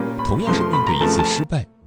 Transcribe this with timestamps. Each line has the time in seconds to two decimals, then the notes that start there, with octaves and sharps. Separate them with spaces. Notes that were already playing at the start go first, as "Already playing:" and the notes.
Already playing: A#2 G3 A#3 C#4
0.19 B5
0.47 F2 C#3 F3 A3 C6
0.60 C6
0.73 B5
0.87 A#5
1.00 F2 C#3 F3 A3 A5
1.19 A5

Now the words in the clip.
同样是面对一次失败，